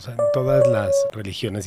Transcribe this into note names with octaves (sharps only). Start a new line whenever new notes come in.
D5
C#5